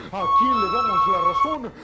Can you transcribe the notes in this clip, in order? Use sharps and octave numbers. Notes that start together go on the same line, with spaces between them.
C#6
E6
C#6